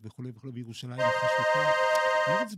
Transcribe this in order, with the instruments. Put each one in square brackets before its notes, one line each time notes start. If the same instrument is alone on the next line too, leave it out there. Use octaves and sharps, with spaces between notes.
[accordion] C5 D#5 A#5 C6